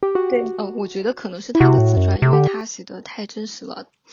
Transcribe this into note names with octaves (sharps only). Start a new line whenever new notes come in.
G4
F#4
E4
C3 F#4
A2
F#2
C3
D3 G4